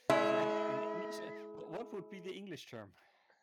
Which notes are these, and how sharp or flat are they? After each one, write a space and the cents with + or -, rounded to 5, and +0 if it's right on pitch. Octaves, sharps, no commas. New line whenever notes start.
G#3 +35 E4 +0 E5 +0